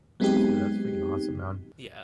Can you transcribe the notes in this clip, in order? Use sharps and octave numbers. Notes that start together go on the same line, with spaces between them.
F#3 G#3 B3 C4 D#4 G4